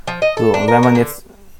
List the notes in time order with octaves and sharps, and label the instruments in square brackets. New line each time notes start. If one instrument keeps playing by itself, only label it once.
[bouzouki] F3
D#5
A4
D4
A#4
A#4
D3